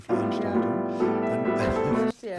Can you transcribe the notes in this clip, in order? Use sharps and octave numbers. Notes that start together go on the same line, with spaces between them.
A2 G3 B3 F4
A2 G3 B3 F4
A2 G3 B3 A4
E5
A2 G3 B3 E5
C5
A4
B2 A3